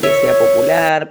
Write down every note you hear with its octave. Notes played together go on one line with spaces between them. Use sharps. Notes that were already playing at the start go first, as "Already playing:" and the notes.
C#5 E5